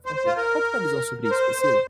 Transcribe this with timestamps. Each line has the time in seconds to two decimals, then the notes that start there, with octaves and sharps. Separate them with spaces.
0.06 C5
0.16 C5
0.26 F4
0.37 A#4
1.24 A#4
1.31 C5
1.62 C5